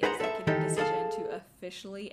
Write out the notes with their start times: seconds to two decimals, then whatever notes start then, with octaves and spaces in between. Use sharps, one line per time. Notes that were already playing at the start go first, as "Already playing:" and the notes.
0.03 G#4 B4 C5 F#5 A5 A#5
0.20 A4 E5
0.47 D#3 E3 D#4 G4 A4
0.77 G#4 A4 C5 F5 A5